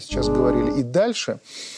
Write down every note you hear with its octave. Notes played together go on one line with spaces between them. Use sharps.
G1 G#3 D4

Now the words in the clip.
сейчас говорили. И дальше,